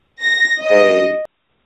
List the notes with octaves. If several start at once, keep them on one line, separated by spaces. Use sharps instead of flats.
A#6
D#5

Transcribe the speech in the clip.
a